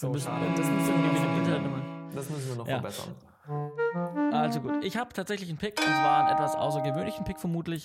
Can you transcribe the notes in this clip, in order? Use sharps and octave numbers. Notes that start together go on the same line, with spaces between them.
C#3 E3 C#4
D3
A#4
F3
D4
A#3
D4
D#4 G5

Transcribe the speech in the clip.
So, wir müssen schade. Das müssen wir noch mit dem Internet mal. Das müssen wir noch ja. verbessern. Also gut, ich habe tatsächlich einen Pick und zwar einen etwas außergewöhnlichen Pick vermutlich.